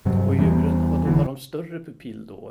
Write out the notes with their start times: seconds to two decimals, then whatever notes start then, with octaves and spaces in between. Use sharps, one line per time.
0.05 G2 C3 F#3
0.38 E2 E3 G3 B3
1.05 F1 D2 D3 E3